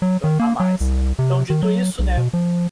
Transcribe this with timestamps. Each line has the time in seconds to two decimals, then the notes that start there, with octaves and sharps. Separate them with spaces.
0.02 F#3
0.24 D#3
0.39 A#3
0.60 F#3
0.81 C2
1.19 C3
1.50 D#3
1.63 F#3
1.99 B1
2.17 B2
2.34 F3